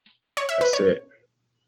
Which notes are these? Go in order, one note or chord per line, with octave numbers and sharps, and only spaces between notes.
C#5
E5
B4
C#5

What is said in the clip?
That's it.